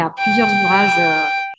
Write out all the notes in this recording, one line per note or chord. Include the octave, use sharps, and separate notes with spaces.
G5